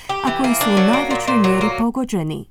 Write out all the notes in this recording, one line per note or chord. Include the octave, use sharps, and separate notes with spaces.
G4
E3
A#3
D4
F#3
A#3
A#2
A#2
F#3
A#3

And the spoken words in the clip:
a koji su u najvećoj mjeri pogođeni.